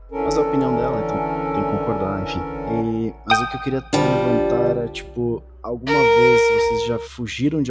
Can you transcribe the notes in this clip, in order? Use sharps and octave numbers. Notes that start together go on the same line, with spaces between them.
D3 E3 C#4 A4 A#4
G5 D#6
D3 F3 G3 C5
A#4